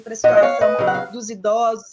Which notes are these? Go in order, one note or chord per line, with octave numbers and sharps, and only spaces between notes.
A#2 F#3 D#5 F#5
D#5
C#5 F5
B4 D#5
C#3 F#3
F#5
F5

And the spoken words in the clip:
para a situação dos idosos.